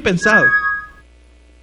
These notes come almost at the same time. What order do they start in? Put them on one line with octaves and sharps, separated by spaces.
G#6 C#6 D#6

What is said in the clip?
pensado.